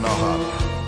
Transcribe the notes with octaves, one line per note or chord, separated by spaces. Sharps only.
E3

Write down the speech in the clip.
noch ab.